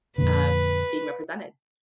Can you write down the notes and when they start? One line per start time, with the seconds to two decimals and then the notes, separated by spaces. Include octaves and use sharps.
0.18 F2 A#2 D3 B4